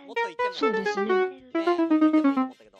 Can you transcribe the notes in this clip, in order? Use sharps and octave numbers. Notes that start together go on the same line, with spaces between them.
A#4
B4
A4
A4
G#4
G4
F#4
E4
F4
E4
D#4
D#4
D#4
C#4
C4